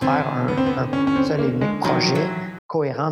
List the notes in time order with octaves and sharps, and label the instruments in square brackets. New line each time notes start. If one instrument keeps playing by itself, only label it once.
[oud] D3 E3 [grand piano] C4
[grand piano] B3
C4
B3
C#4
C#4
C4
A#3
G#3
[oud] D#3 F3 [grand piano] F#3
[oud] E3 F#3